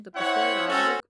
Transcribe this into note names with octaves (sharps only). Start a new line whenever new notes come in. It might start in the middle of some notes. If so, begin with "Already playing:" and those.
C4 E4 C#5 F#5
C4 C#4 F#4 A4